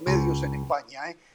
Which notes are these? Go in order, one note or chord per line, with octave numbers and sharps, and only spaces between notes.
C#2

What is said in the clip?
medios en España, ¿eh?